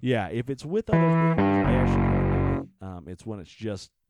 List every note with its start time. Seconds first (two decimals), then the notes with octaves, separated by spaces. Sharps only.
0.93 E3
1.38 G2
1.64 F#1